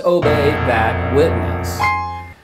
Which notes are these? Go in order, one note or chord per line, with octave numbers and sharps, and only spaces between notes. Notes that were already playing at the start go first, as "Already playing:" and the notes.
E1 A#1 F2
G#5 C6 C7